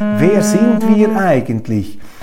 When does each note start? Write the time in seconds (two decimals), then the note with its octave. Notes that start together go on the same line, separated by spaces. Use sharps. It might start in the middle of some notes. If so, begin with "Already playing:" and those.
Already playing: G#3
0.80 A3
0.98 A3